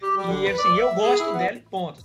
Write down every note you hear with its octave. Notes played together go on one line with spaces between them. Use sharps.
G4
G3
D3
B4
D5
E5
G#4
E4
B3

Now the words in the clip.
e assim, eu gosto dela e ponto.